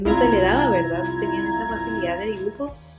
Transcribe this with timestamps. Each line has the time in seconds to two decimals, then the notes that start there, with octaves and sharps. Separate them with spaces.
0.05 C2 E4 F4 A#5 G#6